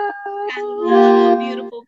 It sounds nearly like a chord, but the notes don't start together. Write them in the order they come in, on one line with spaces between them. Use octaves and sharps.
F4 A#3 G4